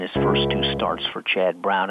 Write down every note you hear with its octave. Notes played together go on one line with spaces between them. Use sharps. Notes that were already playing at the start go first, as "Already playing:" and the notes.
C#2 E4